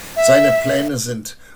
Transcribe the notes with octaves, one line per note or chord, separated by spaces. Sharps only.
E5